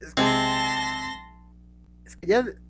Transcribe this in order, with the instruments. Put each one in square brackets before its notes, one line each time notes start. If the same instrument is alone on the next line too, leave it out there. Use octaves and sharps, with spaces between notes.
[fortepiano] C3 G#3 [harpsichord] C4 [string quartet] A5 C6 A#6